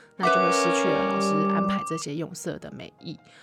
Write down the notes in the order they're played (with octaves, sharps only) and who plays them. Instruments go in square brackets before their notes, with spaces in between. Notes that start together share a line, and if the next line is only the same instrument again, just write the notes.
[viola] C#4 A#4 [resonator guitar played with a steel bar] B4 E5 F#5 [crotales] D6
[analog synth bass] G3